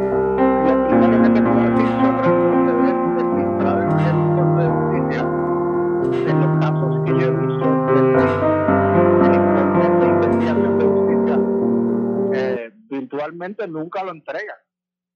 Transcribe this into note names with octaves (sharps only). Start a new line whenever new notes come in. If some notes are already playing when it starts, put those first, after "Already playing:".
Already playing: C2 G3
C2
C4
C4
A#2
A#2
A#2
C4
C4
F3
C4
C4
F3
G2
G2
D#3
F4
D#3
D#2
C4
F4
F4
F4
C3
D#3
D#3
C3
C3
C3
C4
C3
G1
D#4
G2
F3
G2
D#4
F3
G1
A#3
G3
G3
A#3
G3
A#2
G3
G3